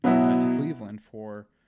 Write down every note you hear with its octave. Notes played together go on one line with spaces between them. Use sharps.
B2 F#3 B3 E4